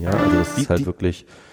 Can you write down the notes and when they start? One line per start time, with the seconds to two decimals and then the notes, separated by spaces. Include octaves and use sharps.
0.07 C#3
0.12 E3
0.18 D4